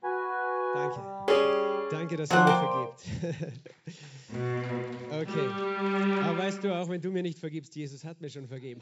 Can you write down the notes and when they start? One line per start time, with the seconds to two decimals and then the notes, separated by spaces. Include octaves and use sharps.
0.04 F#4 B4 G#5
0.95 G3
1.28 C#4 G#4 D5
2.31 F3 F#3 C5 D5 F#5
2.47 A#3 G5
4.31 B2
5.28 G3